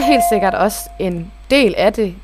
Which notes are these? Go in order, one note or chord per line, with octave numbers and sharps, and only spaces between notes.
F5 C6